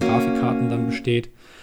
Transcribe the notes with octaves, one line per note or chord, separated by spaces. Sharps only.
A#3 C#4 F#4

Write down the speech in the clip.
Grafikkarten dann besteht.